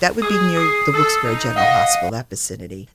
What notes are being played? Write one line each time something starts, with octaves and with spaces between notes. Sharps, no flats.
G#4 D#6
D#6 C7
A4
D#4
D#5 F5 F#5